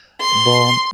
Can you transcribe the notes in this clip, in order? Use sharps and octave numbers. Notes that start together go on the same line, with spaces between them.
C6